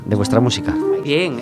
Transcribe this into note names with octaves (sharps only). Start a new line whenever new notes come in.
B3
C4
D4
D#4
G4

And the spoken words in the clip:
de vuestra música? Bien,